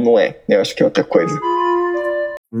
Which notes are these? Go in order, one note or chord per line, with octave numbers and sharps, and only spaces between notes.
G#4
F4 B5
D5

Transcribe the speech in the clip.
não é. Eu acho que é outra coisa. Eu